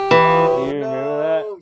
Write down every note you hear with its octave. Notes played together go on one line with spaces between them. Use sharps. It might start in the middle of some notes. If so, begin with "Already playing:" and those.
Already playing: G4
E3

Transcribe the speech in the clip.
Oh you remember no!